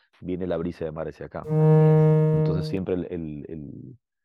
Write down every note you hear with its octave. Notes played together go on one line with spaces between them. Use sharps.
D#3